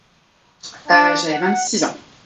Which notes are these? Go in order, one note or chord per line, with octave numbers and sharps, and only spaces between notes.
D4
F#5